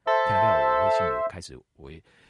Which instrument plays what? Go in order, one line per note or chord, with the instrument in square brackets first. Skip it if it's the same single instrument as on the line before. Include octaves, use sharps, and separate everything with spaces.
[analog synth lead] A4 [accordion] C5 E5